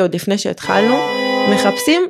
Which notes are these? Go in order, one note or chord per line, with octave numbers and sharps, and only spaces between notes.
D3 B4 B5
G#3 C4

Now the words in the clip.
עוד לפני שהתחלנו, מחפשים